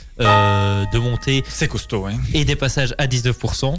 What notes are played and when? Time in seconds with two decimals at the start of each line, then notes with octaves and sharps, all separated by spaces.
0.25 D#5 G#5 A5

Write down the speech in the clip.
euh, de montée C'est costaud, ouais. et des passages à 19%.